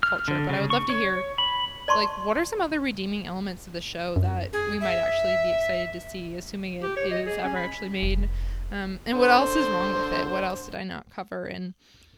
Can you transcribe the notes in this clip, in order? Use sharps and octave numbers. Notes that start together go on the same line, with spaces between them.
F6
D3
C#3
C#6
C#5
B5
D5 A5 C6 C#6
F#2
G#4
E5
G4
C#5
D#5
G#4
C#4
B5
F1
D3 C5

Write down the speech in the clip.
culture. But I would love to hear like what are some other redeeming elements of the show that we might actually be excited to see assuming it is ever actually made um, and what else is wrong with it what else did i not cover and